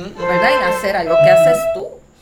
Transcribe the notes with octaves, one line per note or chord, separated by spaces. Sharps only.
A4 C5
E5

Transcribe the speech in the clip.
¿verdad? En hacer algo que haces tú.